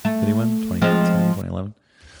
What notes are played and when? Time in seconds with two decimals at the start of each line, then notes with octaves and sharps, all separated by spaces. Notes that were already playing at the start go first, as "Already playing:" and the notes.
0.05 A3
0.82 F3 G#3 C4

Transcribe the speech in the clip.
Did he win? 2010, 2011?